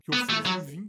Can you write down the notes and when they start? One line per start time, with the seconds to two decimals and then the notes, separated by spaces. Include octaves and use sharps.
0.13 B3
0.30 A3
0.46 F#3